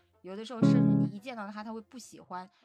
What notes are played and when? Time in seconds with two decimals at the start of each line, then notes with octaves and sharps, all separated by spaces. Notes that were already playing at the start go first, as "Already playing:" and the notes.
0.62 C3 E3 G#3 C#4